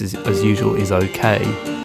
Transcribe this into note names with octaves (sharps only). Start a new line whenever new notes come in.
A#3 D4
G3 A#3
G3
G3
F3
F3
A3 C4
A#3 D4
A#3 D4